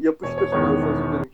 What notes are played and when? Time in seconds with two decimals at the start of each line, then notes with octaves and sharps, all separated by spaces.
0.23 E1 C#5
0.38 C#5
0.52 E2 D#3 G#3 B3 C#5
0.82 E1